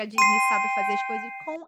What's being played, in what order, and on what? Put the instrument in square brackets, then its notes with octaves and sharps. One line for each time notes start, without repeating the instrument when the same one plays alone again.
[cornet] G5 [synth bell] C6 [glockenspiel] C7 D#7